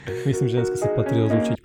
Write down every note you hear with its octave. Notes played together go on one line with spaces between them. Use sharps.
F#4 A#4
F#4 A#4
F#4 A#4
D#4 G#4
C#4
A#3 D#4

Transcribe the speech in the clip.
myslím, že dneska sa patrí rozlúčiť.